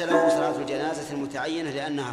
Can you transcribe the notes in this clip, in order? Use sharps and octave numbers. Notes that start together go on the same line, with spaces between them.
D4 D#4 F#4 B4 E5